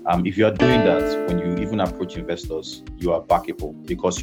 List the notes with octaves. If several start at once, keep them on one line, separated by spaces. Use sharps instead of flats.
A3 D4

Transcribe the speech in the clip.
Um, if you are doing that, when you even approach investors, you are backable because